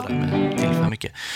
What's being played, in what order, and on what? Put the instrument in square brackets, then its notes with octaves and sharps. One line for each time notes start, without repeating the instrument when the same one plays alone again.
[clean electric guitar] B2 [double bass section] D3
[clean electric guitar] G3 D4 G4
[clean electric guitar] B2 [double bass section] E3